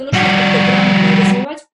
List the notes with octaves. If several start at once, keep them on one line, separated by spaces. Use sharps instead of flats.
G3 F#4